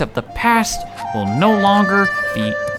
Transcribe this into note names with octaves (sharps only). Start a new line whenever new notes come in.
F5
G5
F5
A#5
G5
F5
D5
D5
C5
D5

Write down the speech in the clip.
of the past will no longer be